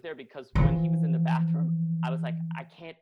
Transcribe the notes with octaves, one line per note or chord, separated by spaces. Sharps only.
E3 F3